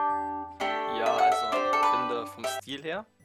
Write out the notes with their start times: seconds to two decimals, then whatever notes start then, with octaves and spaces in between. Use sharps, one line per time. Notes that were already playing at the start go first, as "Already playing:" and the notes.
Already playing: D4 G4 A5
0.60 A3 D4 G4 G5
1.06 E5
1.18 F#5
1.32 E5
1.52 D4 G4 C5
1.73 A4
1.83 B4
2.44 G4 E5